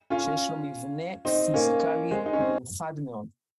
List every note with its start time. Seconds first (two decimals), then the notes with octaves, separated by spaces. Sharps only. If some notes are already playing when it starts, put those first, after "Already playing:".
0.10 C#4 F4
1.25 C4 D#4
1.54 A#3 C#4
2.11 G#3 C4
2.26 D#4
2.33 C#4
2.41 C4